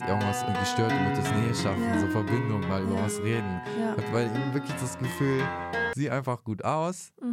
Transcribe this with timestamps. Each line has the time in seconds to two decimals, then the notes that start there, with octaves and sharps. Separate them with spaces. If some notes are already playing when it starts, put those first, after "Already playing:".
Already playing: B2
0.21 B3
0.55 B3
0.89 C#3
1.25 F#2
1.58 F3
1.93 D#4
2.27 C#3
2.62 F2
2.97 G#3
3.32 B2
3.66 G#3
4.01 B2
4.35 C#4
4.69 F2
5.04 F3
5.39 F2
5.73 A#3